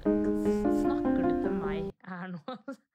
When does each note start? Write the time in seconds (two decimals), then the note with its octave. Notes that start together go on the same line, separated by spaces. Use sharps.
0.05 G#3 D#4
0.25 G#3
0.45 G#3
0.64 D4 F4
0.84 F4
1.05 C4
1.23 F4
1.44 G3
1.64 G3